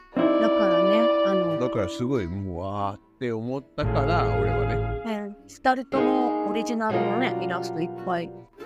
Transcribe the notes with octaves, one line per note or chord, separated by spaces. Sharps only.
C4 D#4 E4 D5
G#1 A2 G#4 F5
G#3 A#3 D#4 G#4
B2 F#3 G3 F4 A#4